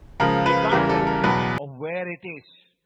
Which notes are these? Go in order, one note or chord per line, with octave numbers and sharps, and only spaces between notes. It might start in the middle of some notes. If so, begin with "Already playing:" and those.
C#2 C#3 F3 A#4
B4
E2 C#3 E3 G3 A#4
A4
A4
A#4
E2 B2 F#3 B4